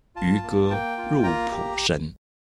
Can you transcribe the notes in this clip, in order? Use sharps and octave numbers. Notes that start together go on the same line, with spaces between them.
F4 A5
A#3
A#3 G5
F4
A#3 A#5
G4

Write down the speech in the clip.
渔歌入浦深。